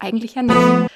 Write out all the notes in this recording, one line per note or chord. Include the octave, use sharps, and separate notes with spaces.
F3 A3 B3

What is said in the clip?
Eigentlich ja nicht.